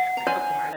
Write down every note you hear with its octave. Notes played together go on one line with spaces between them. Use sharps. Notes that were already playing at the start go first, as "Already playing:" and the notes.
Already playing: F#5
A#5
C#5 G#5